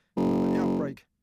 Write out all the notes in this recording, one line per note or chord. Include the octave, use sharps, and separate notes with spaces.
F#1